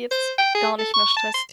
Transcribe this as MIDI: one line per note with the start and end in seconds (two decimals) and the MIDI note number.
0.11 0.32 72
0.38 0.50 79
0.54 0.69 68
0.79 0.93 69
0.94 1.13 85
1.16 1.33 81
1.34 1.42 84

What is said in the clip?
jetzt gar nicht mehr stresst,